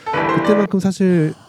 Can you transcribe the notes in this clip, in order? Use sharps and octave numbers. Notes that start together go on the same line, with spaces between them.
A4
G1 G2 E3 B4
C5
D5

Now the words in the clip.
그때만큼 사실